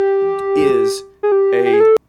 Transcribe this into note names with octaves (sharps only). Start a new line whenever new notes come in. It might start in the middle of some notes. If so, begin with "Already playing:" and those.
Already playing: G4
G#4
G4
G4
G#4
A4